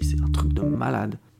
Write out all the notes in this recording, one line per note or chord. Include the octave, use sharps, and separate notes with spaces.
D2
D3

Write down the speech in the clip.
C'est un truc de malade.